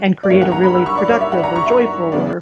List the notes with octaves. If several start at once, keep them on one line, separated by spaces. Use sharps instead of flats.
D5
G2 F#3 A#3 E4 C#5
F#5
A#5
B5
E6
C#6
D5
C#5
E5
F#5
A#5
C#6
E5
C#3 F#3 B3 D4 D5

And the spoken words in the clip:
and create a really productive or joyful or